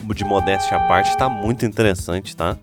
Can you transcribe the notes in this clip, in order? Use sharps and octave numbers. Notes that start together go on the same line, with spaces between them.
G4 G#4 G5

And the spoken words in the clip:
de modéstia à parte, tá muito interessante, tá?